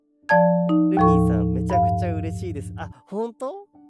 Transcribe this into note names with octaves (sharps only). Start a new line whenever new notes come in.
F3 D5 A5 G#6
D#4
D#2 A2 F3 A4 C#6
G2 F5